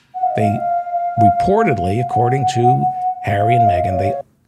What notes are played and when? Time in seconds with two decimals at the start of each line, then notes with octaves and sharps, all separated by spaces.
0.15 F#5
0.22 F5
0.30 D#5
0.39 F5
2.01 F#5
3.27 F5
3.57 F5
3.67 D#5
3.76 F5
3.89 C#5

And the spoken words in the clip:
They reportedly, according to Harry and Meghan, they